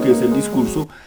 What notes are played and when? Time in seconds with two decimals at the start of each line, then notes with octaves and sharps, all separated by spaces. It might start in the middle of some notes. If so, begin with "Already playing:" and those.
Already playing: G#3 A#3 B3 C#4 D#4
0.11 A#3
0.32 G#3
0.52 F#3